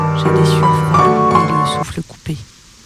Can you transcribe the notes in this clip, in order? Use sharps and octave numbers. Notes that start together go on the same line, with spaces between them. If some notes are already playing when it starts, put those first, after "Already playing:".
Already playing: G2 D#3 A5 D6
G2 D#3 F#3
B5
D6
D3 F#3 A3 C#6
C#6
C6